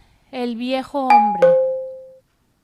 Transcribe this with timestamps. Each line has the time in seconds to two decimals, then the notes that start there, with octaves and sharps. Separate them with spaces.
1.10 G#5
1.42 C5